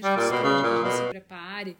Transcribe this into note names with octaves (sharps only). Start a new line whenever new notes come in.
G3
A#2
B2
C#3
A#2
B2